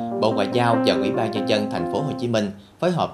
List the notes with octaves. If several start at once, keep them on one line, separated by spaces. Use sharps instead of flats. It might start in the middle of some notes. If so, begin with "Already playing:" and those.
Already playing: A#2
G3
C4
C4
C4
G3
F4
C4
C4
F4
C4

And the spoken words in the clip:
Bộ Ngoại giao và quỹ ban nhân dân thành phố Hồ Chí Minh phối hợp